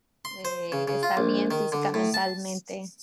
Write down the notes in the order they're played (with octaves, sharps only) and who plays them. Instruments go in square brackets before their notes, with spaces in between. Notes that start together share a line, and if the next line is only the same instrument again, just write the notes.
[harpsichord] C6
C5
C#3
C#3
F4
A#1
D#3
D3
A2
A5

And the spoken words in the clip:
de estar bien física, mentalmente,